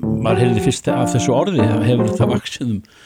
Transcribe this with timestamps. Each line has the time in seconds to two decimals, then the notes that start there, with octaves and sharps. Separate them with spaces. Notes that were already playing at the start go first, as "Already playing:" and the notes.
0.03 D2 A2 D#3
0.29 F3 F#4 G4 F#5
0.88 F3 D4 F5
1.58 A3 A#3 D4 D#4
1.98 F#3 G#3 F#4 C5
2.20 F#2 A#2 G3 G#3 C4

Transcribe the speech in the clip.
maður heyrði fyrst af þessu orði hefur þetta vaksið um